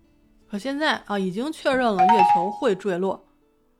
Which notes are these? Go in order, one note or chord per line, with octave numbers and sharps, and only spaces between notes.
F#5
A#5
G#5
G#5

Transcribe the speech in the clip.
可现在啊，已经确认了月球会坠落。